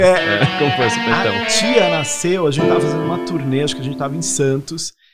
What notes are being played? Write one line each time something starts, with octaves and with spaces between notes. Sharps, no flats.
E3
F#3 F#4
A#3 A#4
A3
D4
G3 C4 E4 F4 A4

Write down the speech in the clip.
É, é, como foi o supetão? A tia nasceu, a gente tava fazendo uma turnê, acho que a gente tava em Santos,